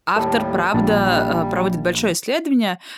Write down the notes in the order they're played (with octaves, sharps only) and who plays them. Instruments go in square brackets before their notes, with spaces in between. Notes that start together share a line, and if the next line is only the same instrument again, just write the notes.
[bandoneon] D#2 A2 G3 [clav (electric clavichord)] A4
[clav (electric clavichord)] A#1 A5 [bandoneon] G3